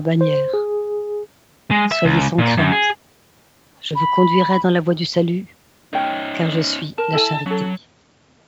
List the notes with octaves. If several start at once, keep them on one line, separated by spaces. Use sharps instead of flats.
C5
G#4
G#3
E5
C#2
A#2
F#2
G#4
B5
C#4 D#4 C#5 G5
A#4 A5
E4 A4 G#5
F#3 C#4 A4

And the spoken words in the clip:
bannière. Soyez sans crainte, je vous conduirai dans la voie du salut, car je suis la charité.